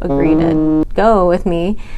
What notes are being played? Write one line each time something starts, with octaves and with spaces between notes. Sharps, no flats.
C#3
D#3
E3
D#3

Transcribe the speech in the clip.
agree to go with me,